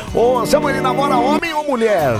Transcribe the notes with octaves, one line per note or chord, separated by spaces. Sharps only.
D#3 G#3 B3 D4 F#4